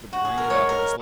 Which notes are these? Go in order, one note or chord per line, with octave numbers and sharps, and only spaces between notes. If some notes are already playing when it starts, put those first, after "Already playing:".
Already playing: D#4
F#4
G#4
A#4
G#3 C#5
A#4